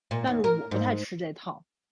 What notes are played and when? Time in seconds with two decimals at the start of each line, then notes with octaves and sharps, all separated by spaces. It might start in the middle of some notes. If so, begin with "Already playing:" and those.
0.11 A#2
0.27 D#2
0.44 A#4
0.71 G#2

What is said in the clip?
但是我不太吃这套。